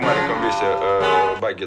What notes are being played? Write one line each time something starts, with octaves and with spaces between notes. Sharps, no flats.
C#3 F3 F#3
G2
G#3 B3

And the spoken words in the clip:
маленьком весе э, баги,